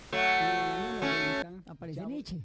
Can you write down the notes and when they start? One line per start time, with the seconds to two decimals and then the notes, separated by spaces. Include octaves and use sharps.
0.13 F#3 A3
1.02 A3 C#4